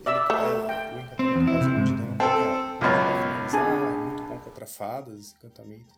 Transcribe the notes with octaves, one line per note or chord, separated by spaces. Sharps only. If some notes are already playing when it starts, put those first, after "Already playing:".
D5 E5 E6
A3
G5
C4
E2
E4
C3
G#2
C4 A4 A5
C#2 F#2 B2 F4 C#5
D4 G#4